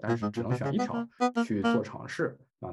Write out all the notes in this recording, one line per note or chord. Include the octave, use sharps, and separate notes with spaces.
A#2
G#2
A#2
B2
C#3
B3
A#3
B3
A#3
A#3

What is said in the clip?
但是只能选一条去做尝试啊。